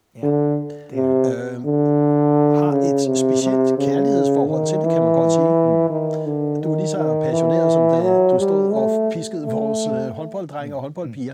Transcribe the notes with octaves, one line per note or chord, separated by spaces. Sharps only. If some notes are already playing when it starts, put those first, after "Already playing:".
D3
C3
D3
C#3
C3
C3
C#3
D#3
E3
D#3
D3
D#3
D#3
E3
F#3
G3
A3
A3